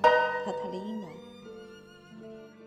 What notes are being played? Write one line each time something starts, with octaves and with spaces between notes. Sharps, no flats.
B4 D#5 A#5